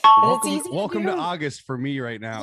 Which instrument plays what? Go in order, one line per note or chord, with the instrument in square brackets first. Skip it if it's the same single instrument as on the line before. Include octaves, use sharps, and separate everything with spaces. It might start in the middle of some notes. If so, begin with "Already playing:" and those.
[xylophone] A5 C#6